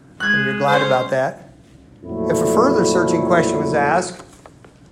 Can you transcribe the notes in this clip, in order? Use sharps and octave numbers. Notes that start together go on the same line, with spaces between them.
G#3 F#6 G#6
C#4 C5
F2 A#2 F#3 A3 E4